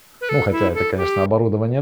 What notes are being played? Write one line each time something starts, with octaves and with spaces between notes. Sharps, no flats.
B4
A4
E4
A4
G4